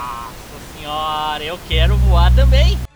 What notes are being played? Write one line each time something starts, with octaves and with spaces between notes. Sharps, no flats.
B1